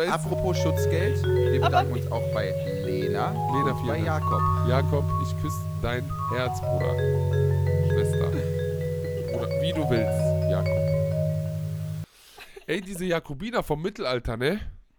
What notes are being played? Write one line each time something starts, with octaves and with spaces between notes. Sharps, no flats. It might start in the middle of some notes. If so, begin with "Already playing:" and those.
D#3
F#2
D#5
D#3
C#5
F#2
C#3 G#4
F#2
G#4
C#3
F#4
F#2
B4
C#3 G#4
F#2
C#3
F#2
D#3 C#5
G#2 C#5
D#3 C#5
G#2 B4
D#3 F#4
G#2 G#4
D#3 F#5
G#2 G#5
B5
D#3 C#6
F#2
D#3
F#2
D#3 C#6
D#6
F#2 C#6
D#3
F#2
D#3
G#2 C#6
D#3
G#2 C#6
D#3
G#2
D#3
G#2 D#6
C#6
C#3 B5
F#2 F#5
C#3 D#5
F#2 B4
C#3 G#4
F#2
C#3 G#4
F#2
D#3 B4
F#2
G#4
D#3
G#4
F#2
D#3 B4
F#2 B4
G#4
D#3
B4
F#2
D#3 B4
F#2
C#5
D#3
C#5
F#2
D#3 D#5
F#5
D#5
F#2 C#5
D#3
D#5
F#2
D#3 D#5
G#2
C#5
D#3
C#5
G#2
D#3 D#5
G#2
D#3
G#2
D#3